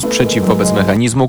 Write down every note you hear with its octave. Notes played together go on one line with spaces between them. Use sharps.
A3 B3
G#3 A#3
F#3 G#3
F#3 G#3